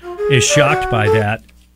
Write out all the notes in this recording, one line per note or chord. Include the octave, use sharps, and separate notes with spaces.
F4
G#4
D5
F#4
A4